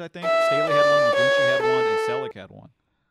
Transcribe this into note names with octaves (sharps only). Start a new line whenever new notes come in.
E5
D5
C#5
A4